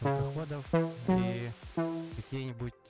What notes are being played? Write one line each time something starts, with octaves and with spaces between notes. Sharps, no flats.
C#3
E3
F#3
E3